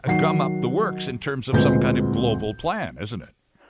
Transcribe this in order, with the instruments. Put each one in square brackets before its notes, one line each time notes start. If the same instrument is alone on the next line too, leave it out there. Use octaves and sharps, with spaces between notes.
[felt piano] D#3 F#3 F#5 C7
D2 A#2 G#3 C4 B4 G6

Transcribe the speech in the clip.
gum up the works in terms of some kind of global plan, isn't it?